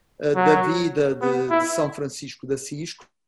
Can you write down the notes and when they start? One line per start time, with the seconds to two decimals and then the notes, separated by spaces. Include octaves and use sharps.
0.36 F#3
1.21 B3
1.50 E4